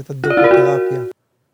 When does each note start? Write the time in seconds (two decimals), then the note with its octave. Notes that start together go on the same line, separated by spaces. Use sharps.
0.24 F4
0.30 D5
0.37 E4
0.44 A#4
0.51 F#4